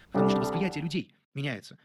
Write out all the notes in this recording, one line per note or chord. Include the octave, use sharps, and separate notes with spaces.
C2 C3 G3 D4 A4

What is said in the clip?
Потому что восприятие людей меняется.